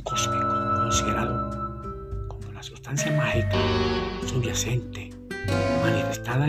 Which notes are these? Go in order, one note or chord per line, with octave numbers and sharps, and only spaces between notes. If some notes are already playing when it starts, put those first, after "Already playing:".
F#2 A#2 G#3 E6
A3 D#5
D#2 F#3 F#4 G4
E3 B3 C#4 F4